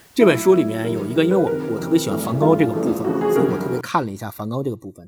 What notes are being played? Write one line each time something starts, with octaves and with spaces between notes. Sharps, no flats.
A#2 F#3 A3 E4
A#2 F#3 A3
F#2 D#3 G3 A#4
F#2 D#3 G3 A#4
B4
F2 C3 D#3 A#4
F2 C3 D#3
G2 E3 A3
G2 E3 A3 F4
E2 C#3 F3 A3
E2 C#3 F3 A3 F#4
G#4
F#2 D3 G3 A#4